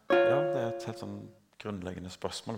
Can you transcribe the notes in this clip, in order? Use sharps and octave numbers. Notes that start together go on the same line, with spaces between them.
F4 C#5